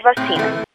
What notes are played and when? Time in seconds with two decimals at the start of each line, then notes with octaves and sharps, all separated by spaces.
0.17 A2 C4
0.36 E3 A3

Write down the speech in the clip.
vacina.